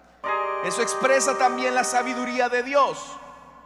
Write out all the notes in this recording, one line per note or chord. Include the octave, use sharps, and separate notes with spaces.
G4 G#4 A#4 D5 D#5 C6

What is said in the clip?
Eso expresa también la sabiduría de Dios.